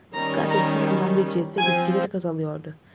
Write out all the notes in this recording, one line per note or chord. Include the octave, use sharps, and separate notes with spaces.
D#3 G3 C#4 A#5
A#5
F3 C4 G#5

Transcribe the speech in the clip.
tıpkı ateşten alınan bir cezve gibi giderek azalıyordu.